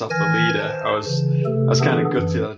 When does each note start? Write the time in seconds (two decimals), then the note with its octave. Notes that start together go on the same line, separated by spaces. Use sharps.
0.10 D#3 E3 G#5 F6 G#6 A#6
0.59 C5 A5
1.06 C#3 E3
1.46 C3 A3 A4
1.81 D3 E3 B3 D4 G#4 A4
2.16 F#2 E3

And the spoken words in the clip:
off the leader I was I was kind of gutted I